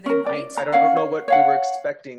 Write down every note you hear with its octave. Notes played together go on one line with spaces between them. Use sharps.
C#4 A#4
D5
A#5
C#4 C#5 F5 F#5
C#5
C#5 F5 F#5